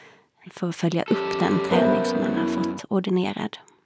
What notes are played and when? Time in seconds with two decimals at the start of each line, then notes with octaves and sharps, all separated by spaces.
1.08 F#2 G4 A4
1.71 B3 A#4 C5 E5
2.33 E4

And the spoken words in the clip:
För att följa upp den träning som man har fått ordinerad.